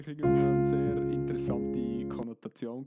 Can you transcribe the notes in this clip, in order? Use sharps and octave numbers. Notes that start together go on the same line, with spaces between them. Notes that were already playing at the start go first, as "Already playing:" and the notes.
C#2 C#3 G#3 F4
C#2 C#3 G#3
C#2 C#3 G#3